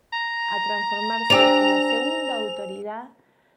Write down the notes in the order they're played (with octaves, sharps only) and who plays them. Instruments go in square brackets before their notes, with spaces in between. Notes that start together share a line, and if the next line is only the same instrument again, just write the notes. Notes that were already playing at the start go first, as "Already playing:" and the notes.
[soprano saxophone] A#5
[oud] D4 G4 [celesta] C5 G#5 E6 [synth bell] F7